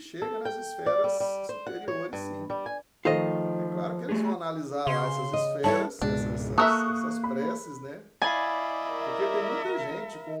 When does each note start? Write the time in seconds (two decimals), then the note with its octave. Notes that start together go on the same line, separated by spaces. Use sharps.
0.22 A4
0.45 G5
0.86 D5
1.04 G3
1.20 G3
1.49 C5
1.67 F#5
1.88 C#5
2.13 G2
2.50 G3
2.66 G#5
3.05 D#3 F3 A3 F4 C5 D#5
4.09 A3 G4 G#4
4.87 C#3 C6
5.33 D#5
5.64 G3 E4 A4 C#5 A5
6.02 C#2 G#2 B2 G#3 D4
6.58 A#3 A4 A#4 E5 C#6 D#6 F#6
7.24 B5
8.22 E4 D5 D#5 F5 G#5 B5 A6
8.87 A#4 E5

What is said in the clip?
chega nas esferas superiores, sim. É claro que eles vão analisar lá essas esferas, essas, essas preces, né? Porque tem muita gente com